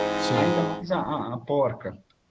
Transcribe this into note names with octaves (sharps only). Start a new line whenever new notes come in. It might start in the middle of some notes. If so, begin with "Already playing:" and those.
Already playing: G#2 E3 G#3 C4 D#4
F4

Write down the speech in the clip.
Sim. Ainda mais a, a porca.